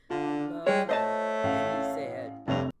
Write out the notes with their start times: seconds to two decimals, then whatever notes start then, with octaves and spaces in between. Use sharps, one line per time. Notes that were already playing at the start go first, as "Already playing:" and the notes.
0.10 D3 D4 F4
0.67 G3 G#3 C#5 G5
0.89 A3 C5 C#5 D#5 A5
1.43 A1 F5 F#5
2.48 F1 G2 C3 C#5 F7